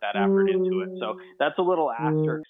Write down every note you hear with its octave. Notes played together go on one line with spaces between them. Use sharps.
G3
F#3
D#3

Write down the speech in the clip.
that effort into it. So that's a little asterisk